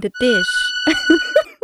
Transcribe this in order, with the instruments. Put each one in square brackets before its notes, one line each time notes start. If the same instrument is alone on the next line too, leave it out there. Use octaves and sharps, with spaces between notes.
[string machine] F#6